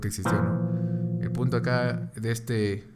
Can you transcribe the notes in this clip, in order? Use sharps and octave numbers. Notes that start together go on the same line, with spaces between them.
A#2 E3 F3